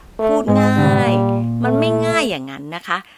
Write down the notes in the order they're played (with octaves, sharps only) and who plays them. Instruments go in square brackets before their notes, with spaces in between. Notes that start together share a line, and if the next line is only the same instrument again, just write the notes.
[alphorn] A3
[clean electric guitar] G#2 [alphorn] G#3
[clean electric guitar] D3 [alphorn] G3
[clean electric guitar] C#3
C3
B2
A#2
[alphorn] A3